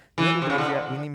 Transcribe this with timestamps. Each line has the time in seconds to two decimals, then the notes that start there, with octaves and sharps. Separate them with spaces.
0.18 E3
0.42 C3
0.50 C#3
0.58 D3